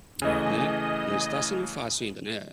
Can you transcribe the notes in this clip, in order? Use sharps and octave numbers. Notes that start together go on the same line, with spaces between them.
C#3 E3 A3 D#5 G#5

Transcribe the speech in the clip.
é. né? Não está sendo fácil ainda, né?